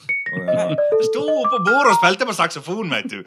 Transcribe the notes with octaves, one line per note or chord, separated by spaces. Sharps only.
C#7
A#6
D#5
D5
A4
D#5
D6
F6
A#5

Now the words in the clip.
Jeg sto på bordet og spilte på saksofon, vet du!